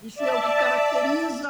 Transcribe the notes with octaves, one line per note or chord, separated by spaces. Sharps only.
D5 E5 A5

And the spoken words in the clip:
Isso é o que caracteriza